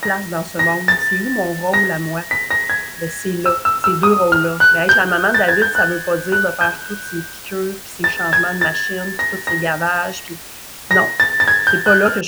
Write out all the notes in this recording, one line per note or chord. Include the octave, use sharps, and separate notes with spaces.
A#6
A#6
A6
A#6
B6
A#6
G#6
E6
E6
E6
D#6
F6
F#6
G6
A6
G#6
G6
F#6
F#6
G6
A6
G#6
A6
A#6
A#6
A#6
A6
A6
G#6
G6
F#6
F6